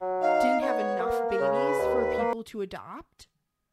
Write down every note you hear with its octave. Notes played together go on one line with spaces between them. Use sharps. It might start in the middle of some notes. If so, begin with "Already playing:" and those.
Already playing: F#3
D#4 F5
B3 C#5
A#3 A#4 B4
A#4
C#3
B4
D#2
A#3